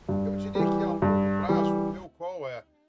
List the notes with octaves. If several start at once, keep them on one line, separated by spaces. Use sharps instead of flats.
G2
E3 G3
G2
E3 G3